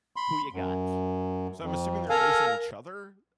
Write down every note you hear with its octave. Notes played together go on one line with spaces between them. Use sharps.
B5 C6
F#2
F2
A4 A#4 F5 G#5